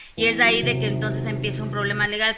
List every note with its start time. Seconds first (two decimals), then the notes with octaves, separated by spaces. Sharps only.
0.17 E2
0.40 F#3
0.62 C3
0.85 D#3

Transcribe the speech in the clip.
y es de ahí de que entonces empieza un problema legal.